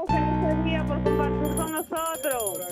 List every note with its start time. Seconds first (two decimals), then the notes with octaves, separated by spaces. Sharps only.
0.09 B1 D#4 A5
1.06 G4 A4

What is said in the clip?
en este día por compartir con nosotros.